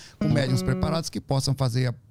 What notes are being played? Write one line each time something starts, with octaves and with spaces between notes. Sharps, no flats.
G#3
A#2
C#3
F#3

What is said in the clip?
com médiums preparados que possam fazer a